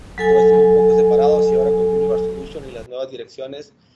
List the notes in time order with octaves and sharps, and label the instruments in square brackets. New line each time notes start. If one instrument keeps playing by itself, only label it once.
[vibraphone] F#3 A4 G#5